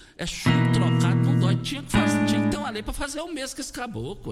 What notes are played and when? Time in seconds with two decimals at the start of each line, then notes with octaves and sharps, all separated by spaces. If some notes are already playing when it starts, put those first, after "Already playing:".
0.46 B2 E3 A#3
1.94 A2 G#3 D4